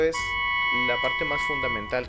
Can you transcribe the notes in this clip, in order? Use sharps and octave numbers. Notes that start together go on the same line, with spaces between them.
B5 C#6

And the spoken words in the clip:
es la parte más fundamental